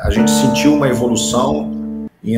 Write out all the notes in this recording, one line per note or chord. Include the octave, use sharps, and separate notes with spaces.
D2 A3 A#4 D5 F#5 F#6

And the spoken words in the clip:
a gente sentiu uma evolução em